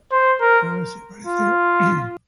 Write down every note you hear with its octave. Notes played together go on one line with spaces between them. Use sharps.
C5
A#4
F4